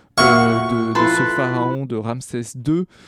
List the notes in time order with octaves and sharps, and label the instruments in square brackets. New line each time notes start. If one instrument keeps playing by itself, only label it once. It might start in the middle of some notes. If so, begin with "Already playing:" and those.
[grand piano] A#2 F#6 C#7 [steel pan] F#4 E5 F5 [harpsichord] C#6
[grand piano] F3 E4 [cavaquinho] A4 B4 C6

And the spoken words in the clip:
de, de, ce pharaon de Ramsès II,